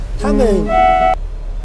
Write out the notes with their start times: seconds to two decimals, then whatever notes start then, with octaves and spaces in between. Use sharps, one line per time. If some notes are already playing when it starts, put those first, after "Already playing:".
0.21 G#3
0.68 E5 F#5